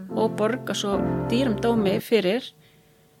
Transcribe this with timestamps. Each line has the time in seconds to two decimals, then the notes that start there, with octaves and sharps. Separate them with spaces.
0.09 C3 F3 A3
0.92 C2 C3 F3 A3 D4
1.76 D3 F3 G#3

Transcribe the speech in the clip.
og borga svo dýrum dómi fyrir.